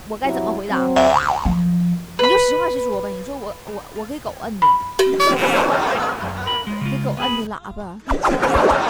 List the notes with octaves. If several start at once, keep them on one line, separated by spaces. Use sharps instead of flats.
C3 F#3 E4
F#3 C4
F3
B4 B5
B5
F#2
A#4 B5
G#3
C#3 G#3 F4
B3 G#4 B5